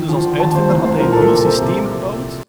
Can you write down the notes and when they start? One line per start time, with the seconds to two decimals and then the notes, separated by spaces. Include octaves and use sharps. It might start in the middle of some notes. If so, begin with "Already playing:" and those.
Already playing: D#3
0.09 F3
0.25 D3
0.40 D#2 A5
0.54 C4 C5
0.69 C2 C5
0.85 C2 C5
1.00 F3 A#4
1.12 A#2 A4
1.30 C3
1.36 A4
1.45 C4
1.61 C3